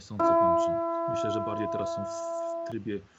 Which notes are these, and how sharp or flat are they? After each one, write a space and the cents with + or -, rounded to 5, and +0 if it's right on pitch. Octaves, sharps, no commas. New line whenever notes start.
E4 +30